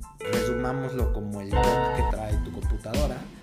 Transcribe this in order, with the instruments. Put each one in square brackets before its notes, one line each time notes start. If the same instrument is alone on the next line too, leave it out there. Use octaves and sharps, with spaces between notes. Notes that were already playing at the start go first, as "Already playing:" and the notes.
[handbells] A4 B4
[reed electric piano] C3 [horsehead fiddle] A4 A#5 [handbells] B4 D#5 [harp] C5 F#5